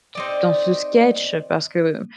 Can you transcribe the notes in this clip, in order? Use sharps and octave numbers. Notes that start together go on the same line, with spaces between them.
C4 D#4 D5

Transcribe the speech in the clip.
dans ce sketch parce que